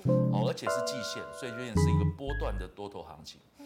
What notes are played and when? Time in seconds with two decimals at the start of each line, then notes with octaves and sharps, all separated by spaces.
0.05 C3 F3 G#3 D4 C5
0.67 B4 D5 E5 C6 F6 F#6
1.75 F2 D3 D#3 G#4 B5
2.27 G#1 G#6